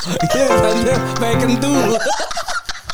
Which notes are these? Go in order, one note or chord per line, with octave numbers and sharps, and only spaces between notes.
F5
D#5
C#5
F3 A4 C5
C3
C3
F3